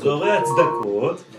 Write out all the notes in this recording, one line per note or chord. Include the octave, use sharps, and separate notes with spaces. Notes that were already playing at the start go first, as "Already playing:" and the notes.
F4 A#5
A#4
C#6
F4 C6